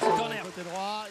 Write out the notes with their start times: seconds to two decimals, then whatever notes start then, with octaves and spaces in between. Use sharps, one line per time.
0.01 E4 A4